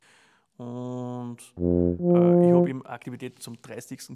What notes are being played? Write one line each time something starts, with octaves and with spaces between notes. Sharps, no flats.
F2
F3